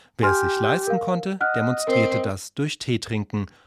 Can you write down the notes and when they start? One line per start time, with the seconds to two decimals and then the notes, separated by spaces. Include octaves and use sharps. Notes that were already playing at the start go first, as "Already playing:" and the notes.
0.22 G4 G#5 C6 F6
0.87 A#4 F5
1.41 D#5 F#5 F6 F#6
1.87 C4 A#4 C5